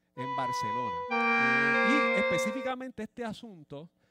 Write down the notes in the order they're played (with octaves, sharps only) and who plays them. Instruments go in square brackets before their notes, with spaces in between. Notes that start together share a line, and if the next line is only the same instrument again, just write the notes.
[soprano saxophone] B4
[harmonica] A#3 [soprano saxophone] G5
[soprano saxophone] C5